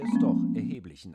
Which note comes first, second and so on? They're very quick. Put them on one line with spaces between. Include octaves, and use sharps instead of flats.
A#3 G#3 B3 C#4 F3